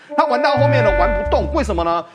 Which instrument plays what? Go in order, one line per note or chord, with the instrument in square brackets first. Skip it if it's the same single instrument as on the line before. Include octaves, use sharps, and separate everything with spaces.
[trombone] D4
[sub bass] A#2
F#1
C#2